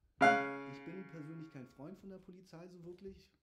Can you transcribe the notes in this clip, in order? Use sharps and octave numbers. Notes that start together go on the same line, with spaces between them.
C#3 F5 F#6